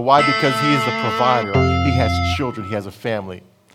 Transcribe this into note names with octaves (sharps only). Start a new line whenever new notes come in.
A3 E6 C7
F2 C3 F5